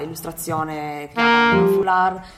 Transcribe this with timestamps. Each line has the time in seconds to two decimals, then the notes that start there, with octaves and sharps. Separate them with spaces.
1.17 A#3
1.52 F3 G3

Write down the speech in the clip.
illustrazione creava un foulard,